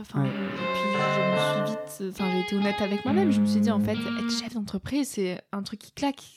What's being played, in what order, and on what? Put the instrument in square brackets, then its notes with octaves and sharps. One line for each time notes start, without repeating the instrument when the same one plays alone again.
[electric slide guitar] G3 C#4
[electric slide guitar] F#2 [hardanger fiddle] C5
[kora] D3 C4 [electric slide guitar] D5 D#5
[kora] D3 D4
[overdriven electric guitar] G#4
G#4
G#2
A#3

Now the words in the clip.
Enfin, et puis je me suis vite, enfin j'ai été honnête avec moi-même. Je me suis dit en fait être chef d'entreprise c'est un truc qui claque.